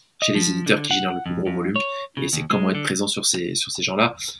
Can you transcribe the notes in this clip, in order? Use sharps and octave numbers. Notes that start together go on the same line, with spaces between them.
D#5
F3
D3
F#5
F2
F2
C#5
C#3
D#2
G#3
D3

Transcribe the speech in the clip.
chez les éditeurs qui génèrent le plus gros volume, et c'est comment être présent sur ces, sur ces gens-là.